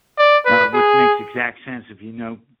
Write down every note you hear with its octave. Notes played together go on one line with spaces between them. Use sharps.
D5
B4
G#4